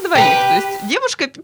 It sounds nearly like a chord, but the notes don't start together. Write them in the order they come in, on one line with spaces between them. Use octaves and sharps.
G4 A#4 B4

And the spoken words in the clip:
двоих. То есть девушка